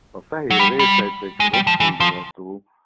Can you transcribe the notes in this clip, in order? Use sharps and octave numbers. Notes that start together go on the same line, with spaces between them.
F#3
G3
G3
G#3
G3
F3
E3
F3